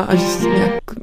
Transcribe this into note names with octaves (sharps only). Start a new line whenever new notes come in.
F3 G3
F3 A#3
G3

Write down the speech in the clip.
a že nějak